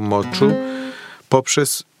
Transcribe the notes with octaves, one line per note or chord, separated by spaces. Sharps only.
B2
F#3
G#3
C4